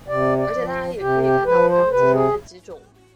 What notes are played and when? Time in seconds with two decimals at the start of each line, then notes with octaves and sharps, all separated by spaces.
0.08 C3 D5
0.38 D5
0.54 F3
1.00 C3 G4
1.23 G4
1.45 F3 B4
1.69 C5
1.91 C3 B4
2.14 G#4